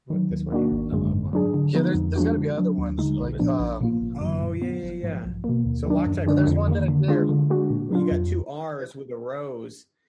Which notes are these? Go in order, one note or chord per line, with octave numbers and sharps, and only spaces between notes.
D#3 F#3
D#2
D#3 A#3 D4 F#4
G#1
F#2 D3 G#3
G#2
F#3 D4 G#4
D3
F3 G#3 B3 D#4
F2
F3 G#3 D4 F#4
D3
F#3 D4
D#2
D3 G#3 D#4
B1
A#2 F3 B3 D4
A#1
A#2 F3 A#3 F4
G#1
F#2 D3 F#3
A#2
F#3 B3
G#1
G#2 F3
B1
B2 A#3
D#2
D#3 F#3 D4
F#2
D3 F3 G#3 D4
F2
D#3 A#3
D3
G#3 D4 F4 G#4
D3
G#3 D4 F#4
A#2
F#3 D4 F4
F2